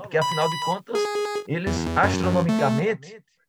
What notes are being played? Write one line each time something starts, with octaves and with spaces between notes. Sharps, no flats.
B5
G#4
E2
F#2
A3